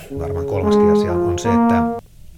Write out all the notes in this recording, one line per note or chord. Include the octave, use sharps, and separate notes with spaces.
C#3
G#3
F3
A#3